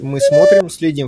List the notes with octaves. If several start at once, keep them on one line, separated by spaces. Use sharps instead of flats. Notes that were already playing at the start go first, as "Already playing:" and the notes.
C#5
D5